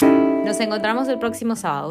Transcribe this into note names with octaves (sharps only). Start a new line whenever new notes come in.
C#4 D#4 E4 G4 A4 D#5